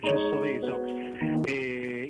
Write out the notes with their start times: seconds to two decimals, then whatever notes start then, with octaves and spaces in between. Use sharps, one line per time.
0.03 G#3 D#4 G#4 C#5
0.61 B3 F#4 B4
1.21 D#3 A#3 D#4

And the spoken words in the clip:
giusto peso. Eh,